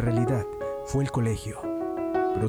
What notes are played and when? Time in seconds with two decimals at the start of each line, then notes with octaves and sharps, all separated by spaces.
0.07 E4
0.17 F#4
0.27 G#4
0.61 C#5
1.63 E4
1.81 F#4
1.97 E4
2.14 F#4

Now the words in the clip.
realidad fue el colegio. Pero